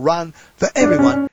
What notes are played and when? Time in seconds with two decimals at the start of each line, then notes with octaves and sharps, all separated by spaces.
0.80 D4
0.99 C#4